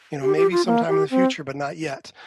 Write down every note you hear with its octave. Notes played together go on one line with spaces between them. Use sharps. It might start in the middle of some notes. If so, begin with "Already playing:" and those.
G4
G4
F4
A#3
G4
C4